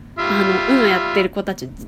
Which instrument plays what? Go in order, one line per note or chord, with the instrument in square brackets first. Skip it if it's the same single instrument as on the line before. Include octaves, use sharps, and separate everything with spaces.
[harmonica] G3 F4 E5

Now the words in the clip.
あの UNO やってる子たち